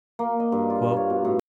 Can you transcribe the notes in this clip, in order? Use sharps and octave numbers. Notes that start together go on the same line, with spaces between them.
A#3
D#5
G2
F4
C#5
B2
A2